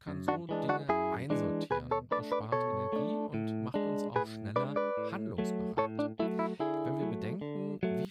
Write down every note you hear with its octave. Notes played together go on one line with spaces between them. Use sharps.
F#2
D4 F#4
E3 G#3 D4
D4 F#4
F#2 E4 G#4
E3 G#3 D4
B2 G#4 B4
A4 C#5
A3 D4 B4 D5
B4 D5
B2 A4 C#5
A3 D4
A2
G#3 D4
A2 G#4 B4
G#3 D4 B4 D5
B4 D5
A2
F#3 A3
A2 A4 C#5
D4
F#3 A3 E4
E4
D3 E4 G#4
F#3 A3
D3
F#3 A3